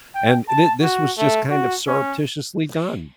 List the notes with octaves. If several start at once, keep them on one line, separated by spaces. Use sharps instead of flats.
G5
A5
F#4
A3
F#4
C#4